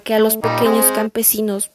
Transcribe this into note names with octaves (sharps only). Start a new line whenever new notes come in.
A3
A#2 G3 D#4
G#3 C4 C5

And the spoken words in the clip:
que a los pequeños campesinos